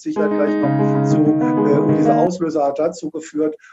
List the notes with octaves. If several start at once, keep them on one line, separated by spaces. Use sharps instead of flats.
G#3
D#4
D#4
C#3
G#3
C#3
D#3
D#3
B3
G#3
D#3
D#3
A#3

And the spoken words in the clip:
Sicherheit gleich noch zu. Äh, und dieser Auslöser hat dazu geführt,